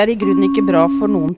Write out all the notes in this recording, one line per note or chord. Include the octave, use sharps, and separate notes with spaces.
C#4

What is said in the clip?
er, i grunnen ikke bra for noen